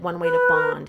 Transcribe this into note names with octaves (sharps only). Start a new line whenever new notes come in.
B4
A#4